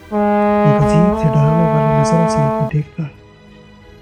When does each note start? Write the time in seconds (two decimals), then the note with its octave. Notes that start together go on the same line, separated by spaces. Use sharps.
0.13 G#3
0.80 G#3
1.13 A3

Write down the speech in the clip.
एक अजीब से डराने वाली नज़रों से उनको देखता है।